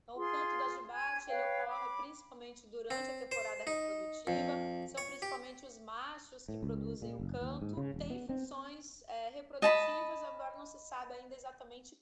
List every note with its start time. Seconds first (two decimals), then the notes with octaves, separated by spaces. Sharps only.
0.16 F4 G#4 C6
0.93 G#5 G#6
1.28 B4 C#5 F5 G5
1.68 B5 D6
2.91 C4
3.32 C5
3.67 D#4
4.27 F2
4.98 C#5
5.22 G4
6.48 A2
6.63 C#2
7.02 A#2
7.19 F#1
7.41 D#2
7.62 G#2
7.77 C#3
7.94 E1
8.10 B3
8.29 C4
9.62 D#5 A5 B5